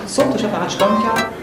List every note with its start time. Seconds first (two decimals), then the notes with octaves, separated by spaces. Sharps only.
0.20 C3
0.80 C5 C#5
1.16 G4 E5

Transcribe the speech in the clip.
صبح تا شب فقط چیکار می‌کرد؟